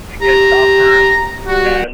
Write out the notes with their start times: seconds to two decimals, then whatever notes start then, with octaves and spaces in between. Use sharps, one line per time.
0.22 G4 A#5
1.47 G3 F#4